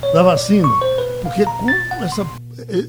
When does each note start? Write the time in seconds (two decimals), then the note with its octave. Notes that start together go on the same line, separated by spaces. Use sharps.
0.03 C#5
0.37 D5
0.64 C#6
0.82 C5
0.98 B4
1.25 F5
1.47 A#5
1.68 A6
1.91 F#5
2.12 C6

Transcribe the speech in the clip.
da vacina. Porque com essa,